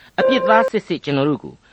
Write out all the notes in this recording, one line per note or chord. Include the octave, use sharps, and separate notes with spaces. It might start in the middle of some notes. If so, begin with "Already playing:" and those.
C5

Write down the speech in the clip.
အပြစ်သားစစ်စစ်ကျွန်တော်တို့ကို